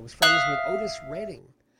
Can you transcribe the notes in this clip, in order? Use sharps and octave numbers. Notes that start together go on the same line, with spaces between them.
E5 F5 D#6 F#6